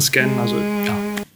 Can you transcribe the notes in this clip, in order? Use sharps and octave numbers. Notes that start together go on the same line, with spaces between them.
G#3